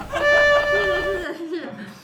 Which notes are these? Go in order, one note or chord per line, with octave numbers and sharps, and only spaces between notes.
D5
D5